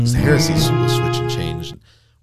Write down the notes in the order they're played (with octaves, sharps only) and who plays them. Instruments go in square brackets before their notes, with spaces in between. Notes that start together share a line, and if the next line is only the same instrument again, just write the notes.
[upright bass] G2 G#3 [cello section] D#3 E3 D4
[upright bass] B2 D3 [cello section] F4 G#4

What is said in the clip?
'Cause heresies will switch and change.